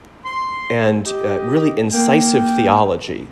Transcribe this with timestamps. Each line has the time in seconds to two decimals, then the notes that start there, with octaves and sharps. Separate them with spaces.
0.24 C6
1.06 G4 D#5
1.93 A#3 G5